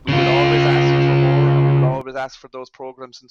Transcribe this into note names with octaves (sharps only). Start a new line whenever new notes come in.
C#3 F4